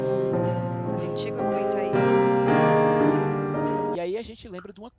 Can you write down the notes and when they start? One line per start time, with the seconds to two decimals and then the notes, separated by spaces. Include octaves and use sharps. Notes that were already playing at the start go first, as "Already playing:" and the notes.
Already playing: C3 D#3 G3 C4
0.31 A#2 F3 C4
0.85 D#3 G#3 C4
1.39 G#3 C4 G4
1.93 C3 G3 A#3
2.46 D#3 A#3 D4 G#4
3.00 D3 G3 D4
3.53 G3 A#3 D#4 G#4